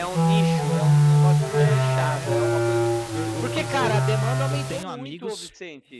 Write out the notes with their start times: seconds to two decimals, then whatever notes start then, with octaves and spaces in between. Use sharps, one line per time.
0.15 E3
0.58 D3
0.69 E3
0.80 D3
1.41 C3
1.53 D3
1.66 C3
2.24 A#2
3.08 A2
3.35 A#2
3.62 A#2
3.79 D3
3.90 C3